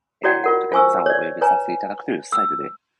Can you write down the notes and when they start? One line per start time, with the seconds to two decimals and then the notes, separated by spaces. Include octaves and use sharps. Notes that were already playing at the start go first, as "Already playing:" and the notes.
0.24 E4 F#4 C#5 D5 F#5 G5
0.44 F4 A#4 F#5
0.72 F4 C5 G#5 C#6 E6
1.06 C#5 D5
1.41 B4 C#5 G#5 A#5
2.32 E6